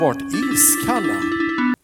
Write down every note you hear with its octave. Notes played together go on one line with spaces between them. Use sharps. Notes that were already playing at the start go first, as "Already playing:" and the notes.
Already playing: C#4
D4
E4
D4
E4
D4
E4
D4
E4
D4
E4
D4
E4
D4
E4
B3 D4